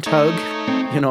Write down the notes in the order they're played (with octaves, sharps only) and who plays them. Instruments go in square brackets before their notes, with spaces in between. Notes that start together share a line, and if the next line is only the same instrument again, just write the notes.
[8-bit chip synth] A3 D#4 C#5
[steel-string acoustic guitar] C4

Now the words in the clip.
tug? You know,